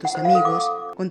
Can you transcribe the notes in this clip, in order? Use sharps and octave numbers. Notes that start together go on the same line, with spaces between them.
F#5
C5
F5
A4
D6